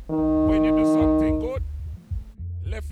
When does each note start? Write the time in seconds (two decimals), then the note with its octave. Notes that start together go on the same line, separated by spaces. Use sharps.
0.11 D#3